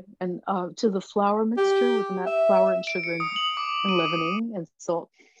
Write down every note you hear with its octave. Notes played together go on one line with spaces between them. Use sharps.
G4
E5
D7
C#7
D#6
F#7
D6
D#7
D#6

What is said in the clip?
and uh, to the flour mixture with the flour and sugar and, and leavening and salt,